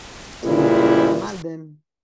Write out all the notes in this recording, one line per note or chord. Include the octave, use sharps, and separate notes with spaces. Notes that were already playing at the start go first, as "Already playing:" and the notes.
A#2 C#3 E3 G3 G#3 E4